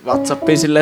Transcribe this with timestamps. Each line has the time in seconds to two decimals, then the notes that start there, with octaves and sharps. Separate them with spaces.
0.11 C#4
0.42 E4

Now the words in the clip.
Whatsappiin silleen,